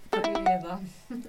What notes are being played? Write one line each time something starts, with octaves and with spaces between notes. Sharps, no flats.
A4
E4
E4
F#5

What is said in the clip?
скорее, да.